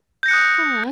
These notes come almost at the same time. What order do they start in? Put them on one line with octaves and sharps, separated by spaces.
G6 A#6 C#7 F#6 D#6